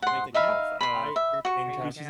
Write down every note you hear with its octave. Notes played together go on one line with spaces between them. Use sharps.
F#5 C6
D#4 E5 F5 B5
B5 C6
E5
F#4 C#6